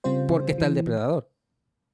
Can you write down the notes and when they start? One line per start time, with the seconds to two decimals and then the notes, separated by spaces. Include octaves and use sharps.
0.04 C#3 G3 C4 F4 C5
0.58 E3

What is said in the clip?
porque está el depredador.